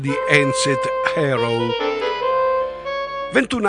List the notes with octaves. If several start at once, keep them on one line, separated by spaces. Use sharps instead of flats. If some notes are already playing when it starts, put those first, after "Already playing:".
A4 C5
A#4
A#4
B4
A#4
C4 D4 A4
G#4 B4
C5
C#5
C#5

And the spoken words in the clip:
di Ancient Arrow. 21